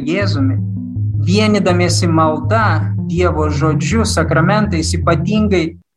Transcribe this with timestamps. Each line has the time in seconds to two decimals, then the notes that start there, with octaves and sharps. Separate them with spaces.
0.02 B3
0.21 G#2
0.39 G#2
0.58 F#3
0.76 B3
0.95 G#2
1.14 G#2
1.32 F#3
1.51 B3
1.69 G#2
1.88 G#2
2.06 F#3
2.25 B3
2.44 G#2
2.62 G#2
2.80 F#3
2.98 F3
3.17 F2
3.36 F2
3.54 C#3
3.73 F3
3.91 F2
4.09 F2
4.28 C#3
4.47 F3
4.65 F2
4.83 F2
5.02 C#3
5.20 F3
5.38 F2